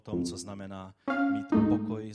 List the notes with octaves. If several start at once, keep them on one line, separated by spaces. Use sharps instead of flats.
F2
C#4 F5
G#2 A3 D#4